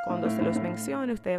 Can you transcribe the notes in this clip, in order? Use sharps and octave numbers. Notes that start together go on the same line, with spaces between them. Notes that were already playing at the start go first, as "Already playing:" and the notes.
Already playing: F5
A2
A2
A2
A2